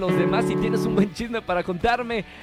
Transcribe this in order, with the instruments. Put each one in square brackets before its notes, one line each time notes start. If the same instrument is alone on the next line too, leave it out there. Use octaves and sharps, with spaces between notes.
[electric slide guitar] D3 F#3